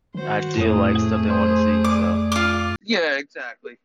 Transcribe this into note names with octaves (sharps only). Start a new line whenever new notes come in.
D#3 F#4 C5
F2 A2 A3 C4 G#4 D#6
C5
D5 D6
F4 D6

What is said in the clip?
ideal like stuff they want to see. So yeah, exactly.